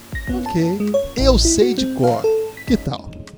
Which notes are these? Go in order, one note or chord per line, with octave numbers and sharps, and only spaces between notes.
A#6
B3
A5
G#3
C#5
A1
E4
F#4
C4
F5
A4
B6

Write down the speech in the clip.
Ok. Eu sei de cor. Que tal?